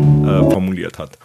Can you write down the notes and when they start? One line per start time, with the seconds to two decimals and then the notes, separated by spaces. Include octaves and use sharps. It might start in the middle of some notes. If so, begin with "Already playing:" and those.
Already playing: D2 D3 F#3
0.39 C#4 E4